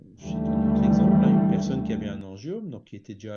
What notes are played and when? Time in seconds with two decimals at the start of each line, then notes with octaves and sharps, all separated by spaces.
0.21 D#2 D3 E3 G3 A3